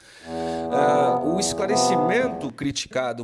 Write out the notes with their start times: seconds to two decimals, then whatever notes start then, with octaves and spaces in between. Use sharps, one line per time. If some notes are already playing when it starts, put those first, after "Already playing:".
0.22 E2
0.69 C3 F3 B3
1.17 E2
1.65 C3 F3 B3
2.13 E2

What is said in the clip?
Uh, o esclarecimento criticado